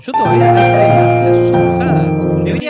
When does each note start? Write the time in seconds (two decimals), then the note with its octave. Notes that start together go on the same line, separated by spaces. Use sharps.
0.14 A5
0.25 A#2 G5
0.41 F5
0.56 F3 G5
0.74 D#5
0.89 A#2 F5
1.22 F3
1.53 F2 G5
1.86 D#3
2.19 F2